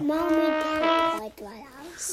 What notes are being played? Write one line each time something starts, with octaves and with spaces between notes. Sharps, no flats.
D#4
E4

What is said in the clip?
猫咪很会抓老鼠。